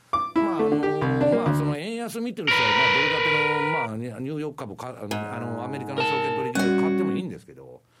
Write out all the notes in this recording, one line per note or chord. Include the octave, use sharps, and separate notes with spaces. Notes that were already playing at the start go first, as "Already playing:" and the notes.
D6
E4
A3
D3
G4
C2
D4
A#3
D2
A#4 B4
G#2
A#4 A5
G3 C#4 F#4 F#5